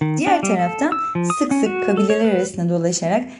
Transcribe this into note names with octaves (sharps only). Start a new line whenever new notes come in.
D#3
D4
G3
A4
E6
F3
D#6
C#4
F#4
A4
C#5
B4